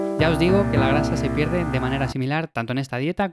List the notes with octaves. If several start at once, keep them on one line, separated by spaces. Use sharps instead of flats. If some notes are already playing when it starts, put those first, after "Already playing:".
Already playing: G3 E4
C2
A#2
C2 E4